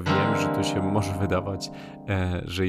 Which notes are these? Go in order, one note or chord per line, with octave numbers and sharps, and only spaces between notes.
D3 E3 G3 G#3 A#3 C4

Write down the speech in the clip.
wiem, że to się może wydawać, e, że